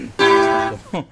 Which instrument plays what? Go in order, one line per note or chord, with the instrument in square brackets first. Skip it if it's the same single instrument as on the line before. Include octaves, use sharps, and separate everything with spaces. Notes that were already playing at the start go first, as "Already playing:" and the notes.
[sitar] A2 E4 G4